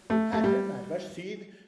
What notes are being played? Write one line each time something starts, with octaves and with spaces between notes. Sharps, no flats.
A3
A3
G3